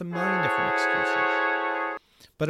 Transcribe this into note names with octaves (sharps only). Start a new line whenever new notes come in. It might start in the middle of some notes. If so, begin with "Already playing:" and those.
E4 F#4 G#4 A4 C5 C#5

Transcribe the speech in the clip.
a million different excuses. But